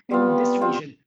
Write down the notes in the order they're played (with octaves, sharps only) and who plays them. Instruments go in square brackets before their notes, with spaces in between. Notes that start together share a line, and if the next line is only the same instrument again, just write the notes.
[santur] G3 C4 F4 [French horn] B3
[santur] G3 C4 F4